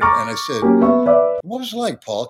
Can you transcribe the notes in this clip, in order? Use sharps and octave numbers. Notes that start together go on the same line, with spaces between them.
A#5 C#6 D6 F6 A6
F#3 A#3 C#4 G4
B3 E5 C#6
B4 D5 E5 D6